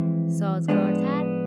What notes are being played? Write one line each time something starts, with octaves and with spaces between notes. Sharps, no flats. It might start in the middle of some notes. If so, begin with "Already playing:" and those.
Already playing: F2 E3 G#3 C4 E4
A2 F3 G#3 B3 D4